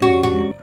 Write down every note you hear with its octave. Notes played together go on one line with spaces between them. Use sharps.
C#4 F#4
F#4
G#3